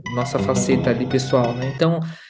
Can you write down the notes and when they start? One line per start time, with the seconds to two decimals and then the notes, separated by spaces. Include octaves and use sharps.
0.06 B5
0.21 F5
0.39 G2
0.56 B2
0.72 E2
0.84 C#3
1.11 F#5
1.30 F#5
1.44 F#4
1.62 A#5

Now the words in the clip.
nossa faceta ali pessoal, né, então,